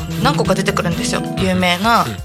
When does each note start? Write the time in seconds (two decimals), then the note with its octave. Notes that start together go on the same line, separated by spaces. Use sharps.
0.09 E3
0.18 D3
0.23 E3
0.33 F3
0.43 G3
0.53 A3
0.82 A3
0.97 B3
1.21 E4